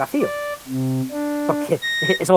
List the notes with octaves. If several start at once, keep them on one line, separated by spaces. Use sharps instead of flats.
D5
C3
D4
A#6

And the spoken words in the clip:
vacío. Porque esos